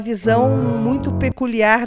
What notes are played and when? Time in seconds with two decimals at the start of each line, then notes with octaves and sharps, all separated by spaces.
0.23 A2
0.58 C#3
0.92 F#1